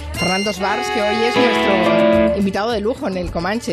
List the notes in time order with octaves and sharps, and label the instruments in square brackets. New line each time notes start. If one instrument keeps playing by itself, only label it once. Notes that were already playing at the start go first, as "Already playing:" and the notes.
[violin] C7 F7
F#4 G#4
[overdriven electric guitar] A3 E4 [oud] B4
[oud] F3 F4 D5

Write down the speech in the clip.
Fernando Svars, que hoy es nuestro invitado de lujo en el Comanche.